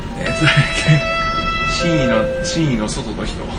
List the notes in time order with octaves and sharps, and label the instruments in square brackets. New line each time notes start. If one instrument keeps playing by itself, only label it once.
[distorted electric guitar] E5
[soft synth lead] C5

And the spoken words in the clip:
えっ、とっけ。真意の真意の外の人。